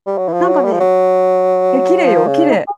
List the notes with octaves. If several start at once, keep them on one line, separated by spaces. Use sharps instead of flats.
G3
F#3
E3
F3
F#3
G3
F3
F#3
F3
C#3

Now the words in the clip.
なんかね、え、綺麗よ、綺麗。